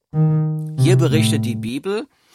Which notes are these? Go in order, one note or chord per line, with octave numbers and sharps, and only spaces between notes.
D#3
C3
A2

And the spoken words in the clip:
Hier berichtet die Bibel,